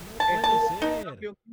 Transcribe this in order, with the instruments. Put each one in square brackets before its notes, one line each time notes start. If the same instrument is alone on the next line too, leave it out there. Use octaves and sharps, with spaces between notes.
[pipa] A5
A5
D#4